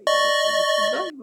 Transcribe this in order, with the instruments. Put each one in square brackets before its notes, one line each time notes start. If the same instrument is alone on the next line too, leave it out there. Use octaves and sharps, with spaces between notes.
[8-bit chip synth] D5 D#5 C#6